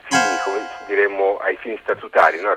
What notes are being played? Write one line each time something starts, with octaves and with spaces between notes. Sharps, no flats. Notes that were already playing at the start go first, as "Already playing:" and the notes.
C5 F5 F#5 G#5 B5 C6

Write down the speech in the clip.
fini, come diremmo, ai fini statutari, no?